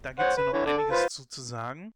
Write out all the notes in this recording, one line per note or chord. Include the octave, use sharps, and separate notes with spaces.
C5 C#5 F#5
B4
D3 E3 C#5
D3 A4 D5
A4
F4 B4 C5